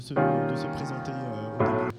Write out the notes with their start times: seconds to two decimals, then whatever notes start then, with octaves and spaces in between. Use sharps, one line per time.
0.16 D#3 G3 A#3 C#4 F4
1.59 B1 A2 F#3 A3